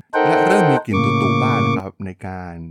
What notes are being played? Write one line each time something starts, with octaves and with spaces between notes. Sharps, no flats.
D#4 A4 A#4 C5 F#5 G5
A2 C#3 A#3 C#6 D6